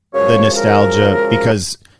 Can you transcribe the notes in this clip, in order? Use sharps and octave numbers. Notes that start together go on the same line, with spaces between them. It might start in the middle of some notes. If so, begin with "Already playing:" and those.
F#2 C#3 F3 G#3 C#5
A#4